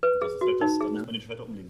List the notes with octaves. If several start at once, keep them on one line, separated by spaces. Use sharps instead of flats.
B4
G#4
F#4
D#4
G#4